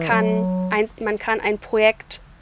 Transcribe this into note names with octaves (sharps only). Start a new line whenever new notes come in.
F#3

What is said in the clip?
kann ein, man kann ein Projekt